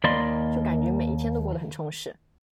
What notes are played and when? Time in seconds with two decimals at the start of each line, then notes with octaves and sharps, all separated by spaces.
0.04 D#2 A#3 D5 D#5 B5 C6